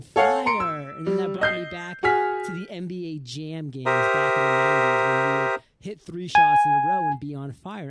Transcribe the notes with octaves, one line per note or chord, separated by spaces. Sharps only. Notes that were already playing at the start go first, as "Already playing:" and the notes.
A4 C#5 F5 F#5 G#5
A#5 C6 C#7 D7
E6
G3
D#5 G6 C7
F#4 G#4 G#5 F6 B6
G4 A#4 C5 E5 A#5 D#6
G#5